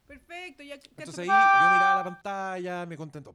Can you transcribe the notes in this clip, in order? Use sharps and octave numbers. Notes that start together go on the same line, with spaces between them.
G5 D6